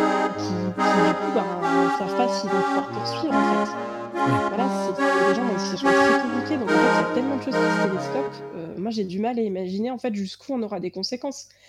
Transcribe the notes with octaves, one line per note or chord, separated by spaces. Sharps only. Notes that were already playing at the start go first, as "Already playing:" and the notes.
Already playing: G3 C4 D#4 G#4
G#2
G3 C4 D#4 G#4
G3
C#4 G4
G3
C#4 G4
A#2
G#3 C#4 F4
A#2
G#3 C#4 F4
G3
C#4 G4 C#5
G3
C#4 G4 C#5
G#2
F3 G#3 D#4 A#4
G#2
F3 G#3 D#4 A#4
C#3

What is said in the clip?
qui, qui du coup, bah, ne savent pas s'ils vont pouvoir poursuivre, en fait. Voilà, ça met des gens dans des situations très compliquées. Donc en fait, il y a tellement de choses qui se télescopent. Euh, moi, j'ai du mal à imaginer en fait jusqu'où on aura des conséquences.